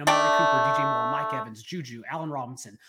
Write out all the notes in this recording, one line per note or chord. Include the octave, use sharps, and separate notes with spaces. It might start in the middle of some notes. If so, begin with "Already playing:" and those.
A3 D4 D5 G5